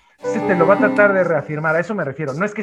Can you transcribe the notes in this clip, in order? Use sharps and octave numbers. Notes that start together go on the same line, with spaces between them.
C3 G3 D4 B4
G#4
G4
C4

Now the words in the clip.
Entonces te lo va a tratar de reafirmar, a eso me refiero, no es que